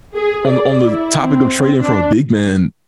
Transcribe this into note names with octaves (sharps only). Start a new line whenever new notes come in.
G#4
D5
E4
C4
D4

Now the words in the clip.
on on the topic of trading for a big man,